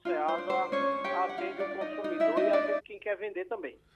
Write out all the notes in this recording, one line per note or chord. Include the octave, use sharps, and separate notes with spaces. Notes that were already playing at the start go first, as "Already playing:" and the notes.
D4 F4 F5
C5
D4
C5
C#4 D4 C#5
D4 G4 G5
F#5
D4 F4 F5
D4 D5
D4
D#4 D#5
D#4 F#4 D#5
E4 E5
D4 D#4 D#5
D4 D5